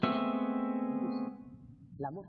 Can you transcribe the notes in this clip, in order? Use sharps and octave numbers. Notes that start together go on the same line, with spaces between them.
G#3 A3 B3 C4 E5